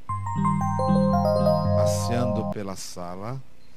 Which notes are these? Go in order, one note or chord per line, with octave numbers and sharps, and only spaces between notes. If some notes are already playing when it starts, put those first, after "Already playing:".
G2 C6
A#5
D#3 G3
C6
G2 G5
C5
D#3 G3
C5
G2 F5
D#5
D#3 G3 C5
D#5
G2